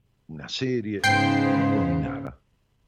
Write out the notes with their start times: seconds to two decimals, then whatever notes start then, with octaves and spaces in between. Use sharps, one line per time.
1.04 G#2 C#3 B3 C5 G5 C7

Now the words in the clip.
una serie, no comí nada.